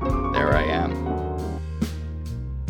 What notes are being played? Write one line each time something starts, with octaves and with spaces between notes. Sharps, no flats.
E2 C#3 F#3 C#6
D6
C#6
E2 D3 G3 B5
E2 C#3 F#3
F#2 D3 F#3 F#5
C#3 E3 G3